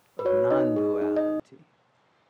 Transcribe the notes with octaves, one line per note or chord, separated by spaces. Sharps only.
B4
F#4 C#5
D#4 D#5
G#4
D#4
D#5